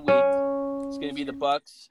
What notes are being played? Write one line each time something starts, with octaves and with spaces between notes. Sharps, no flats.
C#4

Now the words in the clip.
week. It's going to be the Bucks